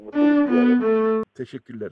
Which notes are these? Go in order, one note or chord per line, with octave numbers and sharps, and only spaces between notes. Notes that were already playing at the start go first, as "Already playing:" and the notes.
D4
B3
A3